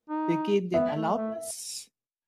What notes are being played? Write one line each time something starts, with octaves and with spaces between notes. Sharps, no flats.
D#4
B3 E5
A3
A3